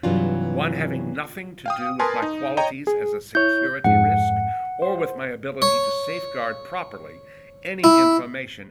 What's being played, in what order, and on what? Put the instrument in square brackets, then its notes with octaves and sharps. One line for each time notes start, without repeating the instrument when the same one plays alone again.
[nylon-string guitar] G2 C3 E3 F#3 D4 F4
[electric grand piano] F5 G5 D#6
A#4 B4 G#5 A5 C6
D#4
C#5 D#5 G5 A#5
[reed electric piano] G#4
[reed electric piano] E4 C#5 [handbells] G6
[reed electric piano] F2 G#2 [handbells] F#5
[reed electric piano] C5
[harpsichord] C#5
E4